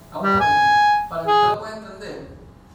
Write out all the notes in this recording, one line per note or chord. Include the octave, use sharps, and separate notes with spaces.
G3
G#5
G#4